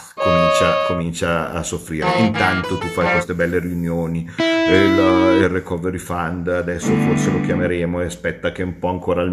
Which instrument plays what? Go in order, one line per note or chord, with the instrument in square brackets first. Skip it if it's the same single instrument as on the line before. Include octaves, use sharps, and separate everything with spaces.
[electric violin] C#5 D#5
[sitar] E3 F3
E3 A#3
B4
A4
F3 G3
[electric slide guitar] E4
[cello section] D3 E3 G3 A3 B3